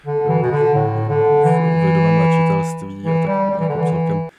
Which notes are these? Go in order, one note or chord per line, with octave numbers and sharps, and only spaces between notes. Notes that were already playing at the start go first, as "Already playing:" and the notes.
D3
E3
B2
D3
A2
D3
E3
E3
G3
G3
E3
D3
E3